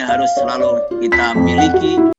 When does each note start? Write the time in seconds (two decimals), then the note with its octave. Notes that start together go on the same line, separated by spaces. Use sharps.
0.08 F5
0.37 C#5
0.60 D5
0.91 F4
1.12 B6
1.35 F2
1.58 F#5
1.74 F#4
1.97 E4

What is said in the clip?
harus selalu kita miliki